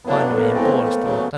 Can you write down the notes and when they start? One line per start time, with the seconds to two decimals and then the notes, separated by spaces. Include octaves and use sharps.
0.04 A2 F#3 A#3 B3 D4
0.21 B3
0.31 A3
0.38 A#3
0.54 A2 E3 G#3 A3 C4
1.04 E2 C#3 F#3